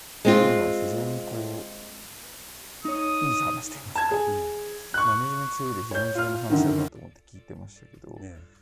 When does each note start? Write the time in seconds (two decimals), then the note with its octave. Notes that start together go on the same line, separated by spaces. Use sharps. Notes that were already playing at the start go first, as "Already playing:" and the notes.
0.25 G#3 C4 F4
2.85 D#4 C#5 D#6
3.95 A5 G#6
4.11 G#4
4.94 C#6 F#6
5.91 C#5 G6
6.15 F4 F6
6.50 F#2 D3 D#3